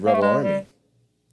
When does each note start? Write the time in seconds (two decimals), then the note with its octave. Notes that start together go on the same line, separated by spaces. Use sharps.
0.06 A#3
0.14 A3
0.22 G#3
0.42 G3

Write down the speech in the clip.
rebel army.